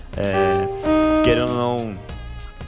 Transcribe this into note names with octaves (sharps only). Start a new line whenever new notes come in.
G4
D#4